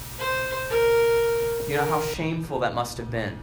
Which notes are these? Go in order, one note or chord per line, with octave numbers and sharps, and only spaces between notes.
C5
A#4
A#4